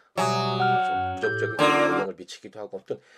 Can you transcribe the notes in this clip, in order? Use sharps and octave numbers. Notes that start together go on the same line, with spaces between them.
B2 F#3 G3 G4 E5 G#5 D#6
F#5 F6
F#2
A2 G4 A4 G6
D3 A#3 C#4 D#4 F4 D5 D6 E6